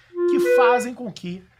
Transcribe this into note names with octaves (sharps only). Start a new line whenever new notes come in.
F4
B4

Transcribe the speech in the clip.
que fazem com que